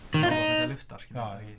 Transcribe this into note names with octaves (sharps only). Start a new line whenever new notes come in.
D#3
F4
D#4